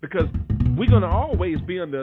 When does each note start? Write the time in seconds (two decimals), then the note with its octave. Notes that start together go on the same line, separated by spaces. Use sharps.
0.20 F#2
0.34 F#2
0.50 G#2
0.60 A#2
0.65 B2
0.88 G#2
1.11 F2
1.33 F2
1.56 F#2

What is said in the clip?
because we're going to always be under